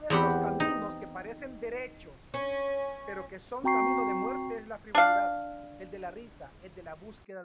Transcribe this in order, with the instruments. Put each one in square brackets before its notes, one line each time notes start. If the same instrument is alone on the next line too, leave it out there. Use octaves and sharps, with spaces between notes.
[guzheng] E2 C4 G4 F#5 B5
D#4
[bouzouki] C#4
[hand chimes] C4 F#4 G5 A#5 C#6 C7
[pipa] D4 F5